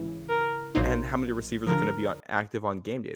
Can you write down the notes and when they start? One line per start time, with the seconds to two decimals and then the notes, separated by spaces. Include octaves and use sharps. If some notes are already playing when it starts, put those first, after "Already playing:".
Already playing: G#1 C#3 E3
0.29 A#4
0.75 A#1 A#2 F#3 A#3 D#4 C5
1.67 D#2 D3 F3 A#4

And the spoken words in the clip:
and how many receivers are going to be on, active on game day?